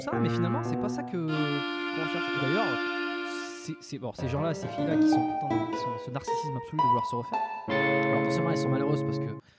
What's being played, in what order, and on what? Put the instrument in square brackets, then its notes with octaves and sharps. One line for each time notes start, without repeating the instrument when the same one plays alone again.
[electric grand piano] A#2
B2
[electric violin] D4 F4
[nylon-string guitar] F2
G3
F3
D4
D#4
G5
E4
[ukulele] B4
A#4
B5
A5
[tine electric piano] A2 C#3 C6 A6 C#7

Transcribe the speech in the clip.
ça, mais finalement c'est pas ça que qu'on recherche. Et d'ailleurs, c'est bon, ces gens-là, ces filles-là, qui sont tout le temps dans, qui sont dans ce narcissisme absolu de vouloir se refaire alors non seulement elles sont malheureuses parce que